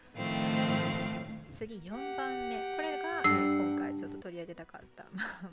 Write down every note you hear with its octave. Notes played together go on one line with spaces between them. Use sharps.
A2 D#3 F3 A3 C4 F5
G4 F#5
G2 E6 C7